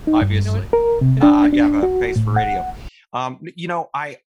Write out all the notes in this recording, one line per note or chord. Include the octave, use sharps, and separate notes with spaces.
D#4
G2
A#4
C3
D4
D4
F#4
A2
F#5